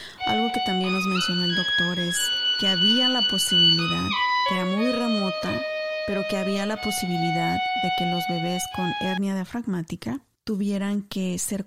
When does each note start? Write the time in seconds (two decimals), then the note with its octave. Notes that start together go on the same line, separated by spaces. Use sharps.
0.19 F#5
0.51 F#5
0.85 D#6
1.18 F#6
1.51 G#6
2.17 F#6
3.47 F#6
3.80 D#6
4.13 B5
4.46 C#5
4.79 D#5
5.45 D#5
6.76 F#5
7.09 F#5
8.73 G#5